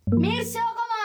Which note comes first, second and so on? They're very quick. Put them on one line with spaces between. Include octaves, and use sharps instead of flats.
G2 A#3 F3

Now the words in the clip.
مرسی آقا